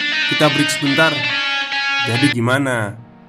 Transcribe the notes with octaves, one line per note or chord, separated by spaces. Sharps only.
D4
D#4
D4
D#4
D4
D4
C#4
C#4
D4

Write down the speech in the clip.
kita break sebentar. Jadi, gimana?